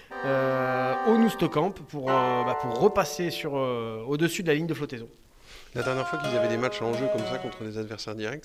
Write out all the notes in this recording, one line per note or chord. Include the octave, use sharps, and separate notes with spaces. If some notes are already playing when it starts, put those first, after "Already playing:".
B3 C4 G4 D5 G5 A#5
A4 D5 E5 F#5 A#5 C6
F4
G#3
G#3
F#3